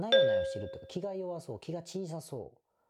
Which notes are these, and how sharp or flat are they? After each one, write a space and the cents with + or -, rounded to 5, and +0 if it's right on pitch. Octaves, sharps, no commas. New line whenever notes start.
C5 +45